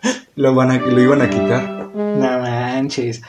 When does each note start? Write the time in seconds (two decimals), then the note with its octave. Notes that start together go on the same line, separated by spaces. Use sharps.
0.78 D4 G4 D5
1.19 G3 E5
1.95 G#3 G#4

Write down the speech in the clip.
lo, van a, lo iban a quitar. no manches.